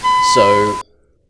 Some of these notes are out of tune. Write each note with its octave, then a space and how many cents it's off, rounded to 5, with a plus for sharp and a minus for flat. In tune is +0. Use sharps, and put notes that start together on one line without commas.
B5 +30